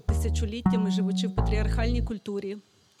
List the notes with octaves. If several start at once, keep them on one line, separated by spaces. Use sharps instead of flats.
D#2
F#3
A1